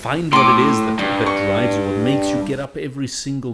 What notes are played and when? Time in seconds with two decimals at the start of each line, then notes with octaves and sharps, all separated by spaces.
0.33 A2 C6 D6
0.99 G2
1.26 C#6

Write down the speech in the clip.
Find what it is that, that drives you, what makes you get up every single